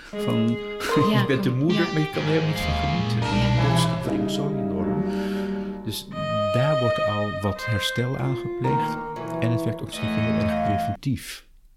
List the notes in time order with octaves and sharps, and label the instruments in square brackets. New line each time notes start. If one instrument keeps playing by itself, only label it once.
[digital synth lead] G#3 [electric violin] G#4
[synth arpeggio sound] A#4 [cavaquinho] D5 C6 D#6
[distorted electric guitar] G4
[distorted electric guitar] G#2 [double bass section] F3
[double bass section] D#2 [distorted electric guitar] G#3 F5
[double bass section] A#2
[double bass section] C2 B2 [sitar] D4 A#4 [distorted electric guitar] D#4 A5
[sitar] C3 E3
[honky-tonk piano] C#3 D#4 E4 [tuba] G3
[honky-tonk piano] D#2 F#3
[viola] D#5
C5
[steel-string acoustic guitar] F4
[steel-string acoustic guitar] D#3 A#3 [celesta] A#5
[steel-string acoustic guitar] E3 F#3
[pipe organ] E2 [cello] A3 C#5 [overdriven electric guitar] D#5
[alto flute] F5